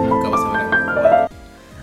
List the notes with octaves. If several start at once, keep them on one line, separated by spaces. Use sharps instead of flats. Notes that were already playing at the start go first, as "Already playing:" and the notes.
Already playing: F2 E3 A3 C4 A5
B5
D6
G6
G6
F6
D5
E5
F5